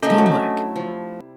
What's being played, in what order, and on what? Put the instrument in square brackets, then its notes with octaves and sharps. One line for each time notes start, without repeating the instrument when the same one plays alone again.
[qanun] A#3 [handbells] C#4 A4 D#5
[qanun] A3
F#3
A3
F3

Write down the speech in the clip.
teamwork.